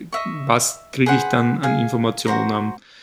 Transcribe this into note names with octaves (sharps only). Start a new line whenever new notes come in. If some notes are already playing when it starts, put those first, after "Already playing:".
D#5 E5 C#6
G#4 B4 C5 F#5
G#4 F5 G#5
F#4 G4 C5 A#5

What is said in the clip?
Was kriege ich dann an Informationen?